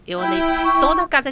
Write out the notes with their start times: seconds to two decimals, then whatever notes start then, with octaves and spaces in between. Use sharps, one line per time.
0.18 E4 G5
0.64 C#6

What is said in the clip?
Eu andei. Toda casa